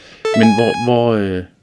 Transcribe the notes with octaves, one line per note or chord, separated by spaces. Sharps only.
A4
E5
G#5